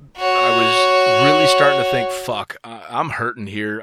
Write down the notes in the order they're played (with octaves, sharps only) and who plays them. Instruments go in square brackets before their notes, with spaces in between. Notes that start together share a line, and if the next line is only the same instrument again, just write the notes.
[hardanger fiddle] F#4 C#5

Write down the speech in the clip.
I was really starting to think, fuck, I'm hurting here.